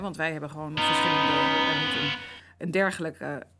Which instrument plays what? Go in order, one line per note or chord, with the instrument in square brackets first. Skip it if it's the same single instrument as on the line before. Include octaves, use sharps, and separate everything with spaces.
[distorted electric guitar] B3 F4 [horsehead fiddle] C#4 B4 [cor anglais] D#4